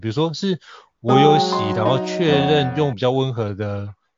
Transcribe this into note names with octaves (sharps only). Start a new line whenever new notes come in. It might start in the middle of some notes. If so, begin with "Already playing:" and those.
F#3 G#3 G5 D#6
D#5 C6
D#4
F2 C#5 F#5